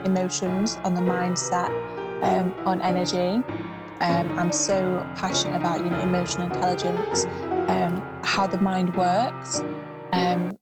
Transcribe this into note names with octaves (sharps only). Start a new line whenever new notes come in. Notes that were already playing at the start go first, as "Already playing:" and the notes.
Already playing: D2 C#3 F3
B1 A2 F3
A#4
C2 C3 D#3 F#3 B4
A#1 A#2 F3 A#4
G4
G4
B1 B2 F#3 F#4
E4
E2 C#3 E3 D4
A1 G#2 F3
A1 G2 D3 F3 C#4
D#4
D#4
D4
F1 F2 D3
C#2 C#3 F3 C#4
D4
D#4
E4
F1 D#2 C#3 F3
C#2 C#3 E3 F#4
G4
G#4
A4
F#1 F2 C#3 F#3 A#4
E4
F#4
F4
F1 F2 C#3 F#4
C2 C3 E3
C2 C3 F3
A1 G#2 D#3 F#3 D4
C#2 B2 F#3 C#4
D4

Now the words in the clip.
emotions, on the mindset, um, on energy. Um, I'm so passionate about, you know, emotional intelligence, um, how the mind works, um,